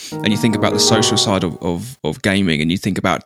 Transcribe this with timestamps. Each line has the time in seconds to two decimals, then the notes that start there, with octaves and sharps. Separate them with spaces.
0.12 D#3 A#4
0.32 A#3
0.52 G#2
0.72 A#3 G#4
0.87 B2 G4
1.02 G4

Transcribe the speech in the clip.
and you think about the social side of of, of gaming, and you think about